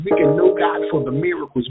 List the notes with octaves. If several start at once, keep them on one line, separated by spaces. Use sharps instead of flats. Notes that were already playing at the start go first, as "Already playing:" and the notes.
D#4 G#4 A#4 D5 D#5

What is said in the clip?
We can know God for the miracles.